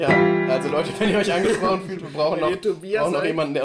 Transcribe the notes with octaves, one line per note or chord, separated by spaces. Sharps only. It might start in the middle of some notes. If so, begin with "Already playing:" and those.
E3 G3 F4 B6